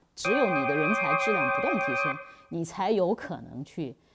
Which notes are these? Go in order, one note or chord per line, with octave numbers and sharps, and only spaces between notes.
C#5 G5 C6 D6 D#6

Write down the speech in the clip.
只有你的人才质量不断提升，你才有可能去。